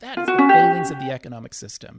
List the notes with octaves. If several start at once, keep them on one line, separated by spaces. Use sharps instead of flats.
F4
F#4
C#4
G4